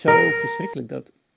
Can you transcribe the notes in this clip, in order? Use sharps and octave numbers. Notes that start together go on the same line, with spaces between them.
A#4